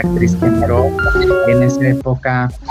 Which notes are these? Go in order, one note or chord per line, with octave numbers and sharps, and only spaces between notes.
F3
F#2
E4
F2
G4
F6
F#4
C#5
C#4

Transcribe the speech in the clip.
actriz que entró en esa época,